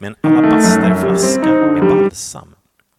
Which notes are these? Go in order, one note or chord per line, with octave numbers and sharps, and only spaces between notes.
D#3
A3
F#2
F#2
G3
C4
D#4
D3
G3